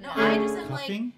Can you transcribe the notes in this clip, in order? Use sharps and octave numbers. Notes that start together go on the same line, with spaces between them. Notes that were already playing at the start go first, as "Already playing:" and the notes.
D3 A3 C#4 G#4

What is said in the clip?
No, No. I just am like